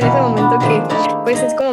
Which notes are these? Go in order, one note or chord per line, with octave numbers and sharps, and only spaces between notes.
B2 E3 A#3 C#4
B3 D4
D#3 F3 G#3 A3 D4 C5
A3 A#3 D#4 E4 D5
D#4 G#4 D#5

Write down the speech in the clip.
en ese momento que pues es como